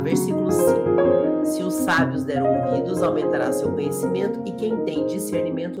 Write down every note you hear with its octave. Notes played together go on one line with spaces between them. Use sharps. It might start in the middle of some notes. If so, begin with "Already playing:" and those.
Already playing: C#3 F#3
F#3
D#4
F3 G#4
C5
C4 A#4
F3 G#4
C#5
C4 G#4 C5
D#4
D#4
D#4
C4
C3
C3
C3 F5
D#5
C#4 C#5
C5
F3 A#4
D#4
G#4 C5
F3
G#4 C5
D#4
C#5
C4 G#4 C5
F#3 A#4
C#3 G#4
C4 A#4
A#3 A#4
A#3
F3
A#4
D#4
D#4 G#4 C5
G#3
D#4 G#4 C5
C4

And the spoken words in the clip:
versículo 5. Se os sábios der ouvidos, aumentará seu conhecimento, e quem tem discernimento